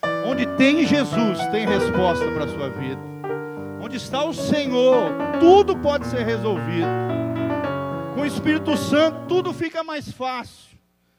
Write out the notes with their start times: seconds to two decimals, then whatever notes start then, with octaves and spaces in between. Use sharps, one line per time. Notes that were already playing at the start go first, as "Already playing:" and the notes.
0.03 E3 D5
0.31 F#2
0.57 F#2
0.85 D3
1.12 E3 E5
1.39 E3 F#5
1.67 E2 B4
1.74 G4
1.80 A#4
1.94 E2 B4
2.08 B4
2.21 E3 A#4
2.48 G2
2.76 D3
3.03 D3
3.24 G4
3.29 D3 A#4
3.57 G2
3.84 G2
4.11 E3
4.38 F#2 C#5
4.65 E3
4.92 E3 D4
5.06 C#4
5.19 F#2 D4
5.33 C#4
5.47 E2
5.74 E2
6.01 A#2
6.27 A#2
6.56 A#2
6.82 A#2 F#4
7.09 F#2 E4
7.35 F#2 E4
7.50 D4
7.64 C#3 C#4
7.91 E3
8.18 G2
8.46 G2
8.68 D4
8.72 A#2 C#4
9.00 A#2
9.26 C#3